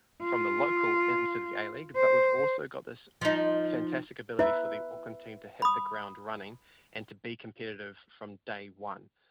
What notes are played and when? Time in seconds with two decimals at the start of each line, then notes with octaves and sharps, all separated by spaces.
0.23 F4
1.96 C5
3.21 F3 D#4
4.39 E4 B4 E5
5.62 B5 D#6